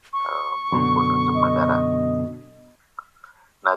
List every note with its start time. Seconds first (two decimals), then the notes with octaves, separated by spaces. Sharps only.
0.13 C#6
0.72 F#2 B2 D3
1.36 D#5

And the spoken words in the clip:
maupun untuk negara. Nah,